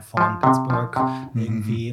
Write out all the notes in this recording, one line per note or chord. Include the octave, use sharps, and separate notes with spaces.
F3
C3
F3
C3